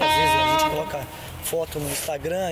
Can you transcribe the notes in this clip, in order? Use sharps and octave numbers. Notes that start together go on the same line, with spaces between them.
D#4